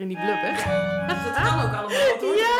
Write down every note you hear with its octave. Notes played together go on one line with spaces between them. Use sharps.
D#4 G#5
F#2 E3 G3 D5 F#5
C#4 G#5
D1 D2 B2